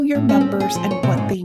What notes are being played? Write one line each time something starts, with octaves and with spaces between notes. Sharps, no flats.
A2
C#4
C4
G#4
F3
C#5
C3
G#2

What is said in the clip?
your members and what they